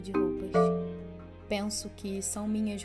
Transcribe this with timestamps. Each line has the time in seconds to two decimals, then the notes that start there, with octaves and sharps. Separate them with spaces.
0.14 B3 D#4 G4
0.54 F3 A4 D5 E5 F5 D6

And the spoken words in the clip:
de roupas. Penso que são minhas